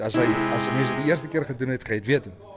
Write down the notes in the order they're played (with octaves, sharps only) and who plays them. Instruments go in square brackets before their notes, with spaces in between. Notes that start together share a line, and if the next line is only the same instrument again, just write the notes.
[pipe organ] C3 G#3 [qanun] E4